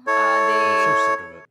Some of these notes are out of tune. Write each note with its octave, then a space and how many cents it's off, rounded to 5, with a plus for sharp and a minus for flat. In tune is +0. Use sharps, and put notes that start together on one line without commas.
E4 -25 A4 +0 C#5 +0